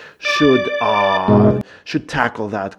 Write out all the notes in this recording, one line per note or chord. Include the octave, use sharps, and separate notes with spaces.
D5 D6
G#2 B2 G#3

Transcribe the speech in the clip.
should should tackle that?